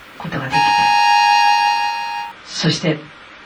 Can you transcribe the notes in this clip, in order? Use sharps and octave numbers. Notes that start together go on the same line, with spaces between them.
G#5 A#5